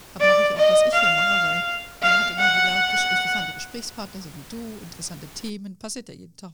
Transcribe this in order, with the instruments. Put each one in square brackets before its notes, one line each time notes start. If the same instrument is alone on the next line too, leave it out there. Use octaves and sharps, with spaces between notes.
[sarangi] D5
D#5
F5
F5
F#5